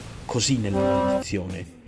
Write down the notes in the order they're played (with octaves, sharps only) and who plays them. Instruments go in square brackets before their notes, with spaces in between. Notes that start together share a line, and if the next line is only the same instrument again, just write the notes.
[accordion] G3 [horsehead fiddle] C4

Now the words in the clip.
così nella maledizione.